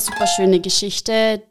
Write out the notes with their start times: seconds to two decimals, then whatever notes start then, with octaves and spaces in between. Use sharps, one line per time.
0.07 B5
0.12 G#5
0.16 A5
0.21 F5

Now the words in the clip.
super schöne Geschichte.